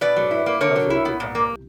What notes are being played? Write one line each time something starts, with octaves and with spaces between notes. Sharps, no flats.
B2 B4 D5
F#3
E4
A#3
D3 A#4 C#5
F#3
E4
B3
A#2
A#3